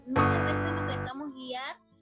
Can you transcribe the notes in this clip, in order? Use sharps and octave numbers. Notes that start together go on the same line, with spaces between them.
G1 D3 C#6 D#6